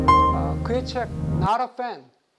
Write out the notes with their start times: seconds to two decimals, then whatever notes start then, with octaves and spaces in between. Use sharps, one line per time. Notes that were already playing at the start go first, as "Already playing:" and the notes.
Already playing: F1 D#2 D#3 C4
0.08 C6
1.00 F1 D#2 D#3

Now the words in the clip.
어, 그의 책 Not a Fan